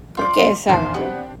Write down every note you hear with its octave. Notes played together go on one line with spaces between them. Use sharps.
F4 C5 D5
A#1 E2 D#3 D4 C5 F5
B3 C4 D4 G4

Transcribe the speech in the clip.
Porque Exacto.